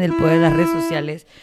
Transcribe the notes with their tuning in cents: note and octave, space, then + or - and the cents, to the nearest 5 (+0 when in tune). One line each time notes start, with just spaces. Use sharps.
E4 +10